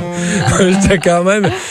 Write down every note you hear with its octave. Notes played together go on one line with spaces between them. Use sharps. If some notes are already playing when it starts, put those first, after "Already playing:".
Already playing: F3
G3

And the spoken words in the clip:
J'étais quand même.